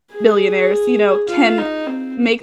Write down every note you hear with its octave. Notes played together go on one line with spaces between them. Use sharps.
G#4
F4
D#4
C4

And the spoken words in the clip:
billionaires, you know, can make